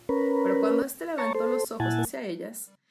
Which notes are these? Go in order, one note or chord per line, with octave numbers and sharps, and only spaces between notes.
C#4 A#4 B4
C#5 A5 A#5 C#6
A4 C5
A#2 E4 F#5 G#5 A5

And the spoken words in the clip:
Pero cuando éste levantó los ojos hacia ellas,